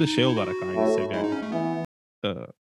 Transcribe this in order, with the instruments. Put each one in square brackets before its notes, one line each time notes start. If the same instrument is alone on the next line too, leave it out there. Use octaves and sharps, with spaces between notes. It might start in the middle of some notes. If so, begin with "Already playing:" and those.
Already playing: [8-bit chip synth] D#4
E4
F#4
[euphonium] A2
[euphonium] G#2 [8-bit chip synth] E4
[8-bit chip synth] D#4
C#4
A3
[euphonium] E3 [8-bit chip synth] B3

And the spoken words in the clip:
da şey olarak aynı seviye yani. Ee,